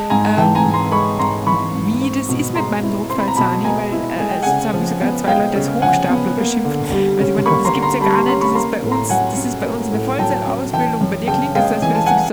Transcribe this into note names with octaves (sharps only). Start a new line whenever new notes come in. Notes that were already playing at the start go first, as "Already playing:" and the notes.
Already playing: G#3 A5
G#2 G#5 A#5
E3 G5 A5
G#5 A#5
G#2
A#5 C6
G#3 B5 C#6
G#2 A#5 C6
E3 B5 C#6
G#2
C4
B2
G#3 A#5 C6
E4
C4 C6
B5
A#5
B2 A5 B5
G#3 G#5 A#5
E4
G#3 G#5
G5
C#3 F#5 G#5
F3
B3
G#3 F5 G5
C#3
F3 F#5 G#5
B3
A#3
D3
G3
C#4
A#3 B5 C#6
A#5 C6
D3
A#5 C6
G3 A5 B5
A#5 C6
C#4 A#5 C6
B5 C#6
A#3 A#5 C6
A2
A#5 C6
F#3 F#5 G#5
C#4
A#3
A2
F#3 G5 A5
C#4
E3 G5 A5
F#2
C#3 G5 A5
G#3 F5 G5
E3 G#5
A5
F#5 G#5